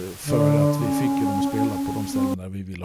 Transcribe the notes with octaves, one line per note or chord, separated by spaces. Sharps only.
D3
C#4
C4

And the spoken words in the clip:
eh, För att vi fick ju dem att spela på de ställen där vi ville